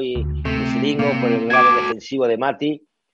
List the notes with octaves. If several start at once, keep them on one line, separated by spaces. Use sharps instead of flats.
D2
C3 A3
C3 A#3
F#4 A4 D6 G#6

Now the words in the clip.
y de Silingo, por el grado defensivo de Mati.